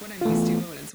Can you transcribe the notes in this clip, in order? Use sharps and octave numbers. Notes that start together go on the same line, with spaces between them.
E3 A3 B3 F4